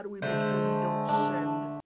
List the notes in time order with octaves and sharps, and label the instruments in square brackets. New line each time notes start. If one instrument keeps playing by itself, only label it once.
[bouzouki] D3 A3 C5 [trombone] G#3
[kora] D4